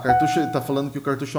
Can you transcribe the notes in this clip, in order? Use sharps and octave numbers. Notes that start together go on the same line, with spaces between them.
F#5